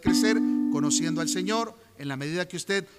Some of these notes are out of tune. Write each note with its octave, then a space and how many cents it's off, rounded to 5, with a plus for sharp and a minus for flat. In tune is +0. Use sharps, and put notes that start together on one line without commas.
B3 +0 D4 +15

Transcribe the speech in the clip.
crecer conociendo al Señor. En la medida que usted